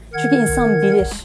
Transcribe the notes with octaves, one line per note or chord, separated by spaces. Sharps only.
D#3 A#4 F#5 G#6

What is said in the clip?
Çünkü insan bilir